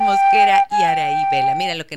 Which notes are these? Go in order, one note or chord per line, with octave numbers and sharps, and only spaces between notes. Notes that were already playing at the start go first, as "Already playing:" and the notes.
Already playing: G5
G#5
G5